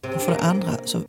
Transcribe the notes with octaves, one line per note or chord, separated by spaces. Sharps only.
C3
C4
D4
A#3